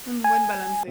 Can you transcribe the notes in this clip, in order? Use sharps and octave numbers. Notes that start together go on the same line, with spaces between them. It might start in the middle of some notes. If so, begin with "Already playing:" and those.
G#5